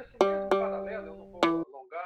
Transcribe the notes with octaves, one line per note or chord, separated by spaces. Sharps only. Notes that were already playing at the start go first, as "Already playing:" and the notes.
G3
G3
E3